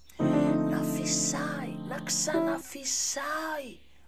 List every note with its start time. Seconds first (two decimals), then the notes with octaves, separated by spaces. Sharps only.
0.19 D3 F3 A3 C4 D#4
0.33 D4
0.47 D#4
2.34 E4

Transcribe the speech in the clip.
Να φυσάει, να ξαναφυσάει